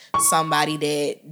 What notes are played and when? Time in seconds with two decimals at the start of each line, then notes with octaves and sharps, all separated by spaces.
0.14 C#6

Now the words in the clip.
somebody that